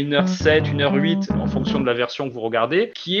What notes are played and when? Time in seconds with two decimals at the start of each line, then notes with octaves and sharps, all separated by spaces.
0.19 F#3
0.40 F2 G#2
0.59 G#2 D3
0.89 G3
1.30 D#2 D3 G3 G#3
1.66 D#1 G3 A3